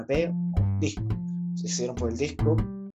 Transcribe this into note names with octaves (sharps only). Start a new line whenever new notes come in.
F3
G2
A2
F3
E2
A2
G3